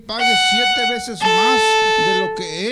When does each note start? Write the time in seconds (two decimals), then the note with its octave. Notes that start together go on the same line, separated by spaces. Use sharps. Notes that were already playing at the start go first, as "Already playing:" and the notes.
0.20 F#5
1.22 A4